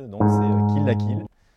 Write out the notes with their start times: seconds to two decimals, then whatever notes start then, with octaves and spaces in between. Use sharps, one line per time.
0.20 G#2